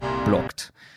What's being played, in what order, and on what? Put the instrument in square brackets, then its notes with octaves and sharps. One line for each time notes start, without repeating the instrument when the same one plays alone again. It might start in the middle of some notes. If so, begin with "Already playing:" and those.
Already playing: [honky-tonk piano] C2 A#2 G3 A#5 C6